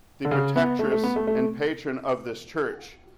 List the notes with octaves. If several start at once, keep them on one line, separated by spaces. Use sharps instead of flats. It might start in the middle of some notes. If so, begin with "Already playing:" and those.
D3
C#3
B3
A3
A3
B3
A3
A3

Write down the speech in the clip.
the protectress and patron of this church,